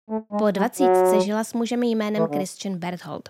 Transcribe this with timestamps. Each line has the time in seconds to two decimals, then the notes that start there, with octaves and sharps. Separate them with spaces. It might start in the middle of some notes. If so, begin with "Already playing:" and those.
0.10 A3
0.33 G#3
0.56 G3
0.79 F#3
2.17 E3
2.29 D3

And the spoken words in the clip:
Po dvacítce žila s mužem jménem Christian Berthold.